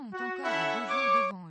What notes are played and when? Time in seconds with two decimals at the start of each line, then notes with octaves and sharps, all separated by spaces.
0.13 F#4
0.43 C#4 E4 A4 E5 F#5
0.88 C#5 D6